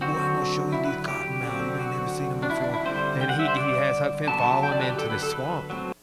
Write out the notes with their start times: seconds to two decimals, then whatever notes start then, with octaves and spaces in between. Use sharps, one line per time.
0.01 D3 F#3 C4 F#4
0.72 E4
0.85 B4
1.08 G4
1.43 D3 F#3 C4
1.79 F#4
2.43 D4
2.50 E4
2.61 D4
2.74 E4
2.85 D3 G3 C4 C5
3.21 G5
3.29 F#5
3.39 E5
3.48 C5
3.57 D5
4.27 D3 F#3 B3 A5
4.40 A5
4.51 A5
4.63 G5
4.72 D5
4.81 B4
4.90 G4
4.98 A4
5.10 B4
5.22 A4
5.34 B4
5.70 F#3 A3 C4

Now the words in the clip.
boy. I'm gonna show you these cotton cottonmouths. You ain't never seen them before." And he he has Huck Finn follow him into this swamp.